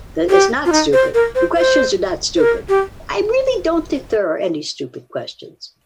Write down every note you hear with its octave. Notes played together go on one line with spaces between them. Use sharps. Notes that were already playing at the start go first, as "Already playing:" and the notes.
G4
F4
D#4
C5
A#4
C5
C5
C5
A#4
G4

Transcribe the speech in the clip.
that it's not stupid. The questions are not stupid. I really don't think there are any stupid questions.